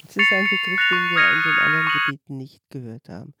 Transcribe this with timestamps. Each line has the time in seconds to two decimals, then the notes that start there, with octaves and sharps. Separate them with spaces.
0.19 C#6 A6 C7 C#7 F7
0.46 C#7
0.78 F#6 A#6 F7
0.93 C#6
1.16 D#6 F6 G#6 A#6 C#7 D#7
1.87 C#6 F#7